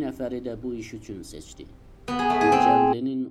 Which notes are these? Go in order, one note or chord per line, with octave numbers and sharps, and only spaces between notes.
B3
G#4
A3
G#4
C4